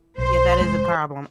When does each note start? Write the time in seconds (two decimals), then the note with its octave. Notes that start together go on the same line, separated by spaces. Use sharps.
0.18 B1 C5
0.61 F1 G#2 G#3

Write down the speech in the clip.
Yeah, that is a problem.